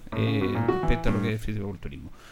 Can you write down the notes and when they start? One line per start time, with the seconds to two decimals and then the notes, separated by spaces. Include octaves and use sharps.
0.12 A2
0.27 C#3
0.41 B2
0.55 A#2
0.68 F#4
0.83 E3
1.08 G2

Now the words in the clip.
Eh, respecto a lo que es fisiculturismo.